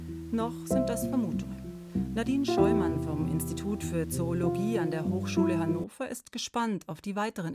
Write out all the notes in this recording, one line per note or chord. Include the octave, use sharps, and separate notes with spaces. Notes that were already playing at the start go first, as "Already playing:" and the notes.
Already playing: E2
E3
E3
C2 C5 E5
A#2
C2
F3
C2
A#2
F4
E2 E4 G4
C3
E2
E3
E2
C3
F3 F4
F3
G2
G2 E4
F3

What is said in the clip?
Noch sind das Vermutungen. Nadine Scheumann vom Institut für Zoologie an der Hochschule Hannover ist gespannt auf die weiteren